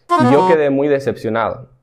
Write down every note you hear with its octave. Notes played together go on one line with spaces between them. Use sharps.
F4
D#4
B3
C#4
F#3